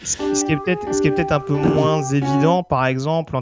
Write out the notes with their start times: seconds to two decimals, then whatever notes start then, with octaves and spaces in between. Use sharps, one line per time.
0.19 D4 G4
0.41 G4
0.64 G#4
0.87 D4 G4
1.54 D4
2.22 C#4 F#4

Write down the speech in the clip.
Ce qui est peut-être, ce qui est peut-être un peu moins évident, par exemple, en